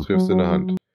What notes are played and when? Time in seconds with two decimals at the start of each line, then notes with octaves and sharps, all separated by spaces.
0.10 G3
0.14 F#3
0.31 F#3